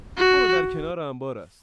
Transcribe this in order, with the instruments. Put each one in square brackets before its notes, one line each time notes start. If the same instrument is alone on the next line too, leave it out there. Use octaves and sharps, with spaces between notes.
[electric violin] F#4